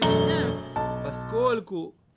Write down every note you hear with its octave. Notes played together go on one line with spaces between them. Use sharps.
E1 F#2 A3 A#5 G7
B1 A5